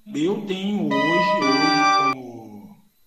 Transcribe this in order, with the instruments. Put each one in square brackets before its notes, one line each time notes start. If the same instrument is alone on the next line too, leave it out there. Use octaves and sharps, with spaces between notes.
[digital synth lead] D#5 [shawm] B5
[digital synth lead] D4 [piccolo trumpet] G4 [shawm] D6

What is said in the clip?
Eu tenho hoje, hoje como